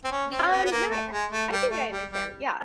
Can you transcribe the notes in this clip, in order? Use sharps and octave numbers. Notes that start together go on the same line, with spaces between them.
C4
C#4
C4
B3
B3
A#3
A3
G#3
A3
G3
A3
G3
G3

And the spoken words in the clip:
Um, no, I, I, think I understand. Yeah.